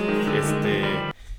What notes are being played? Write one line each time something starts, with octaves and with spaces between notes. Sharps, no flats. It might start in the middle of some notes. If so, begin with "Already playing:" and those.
Already playing: F3 F#3 G#3
D#3
D3
D#3 G#3
F3
G3